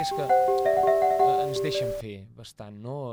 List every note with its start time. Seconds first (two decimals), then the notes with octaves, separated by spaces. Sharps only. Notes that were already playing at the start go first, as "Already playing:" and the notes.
Already playing: G5
0.11 G4
0.29 C5 F#5
0.48 G4
0.65 D5 E5
0.77 F#5
0.83 G4 E5
1.02 D5 F#5
1.11 E5
1.19 G4 F#5
1.38 D5
1.56 G4
1.75 D5